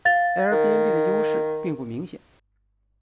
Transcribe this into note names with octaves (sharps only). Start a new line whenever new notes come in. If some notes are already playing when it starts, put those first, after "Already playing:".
F5 A6
D#3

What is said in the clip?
，Airbnb 的优势并不明显。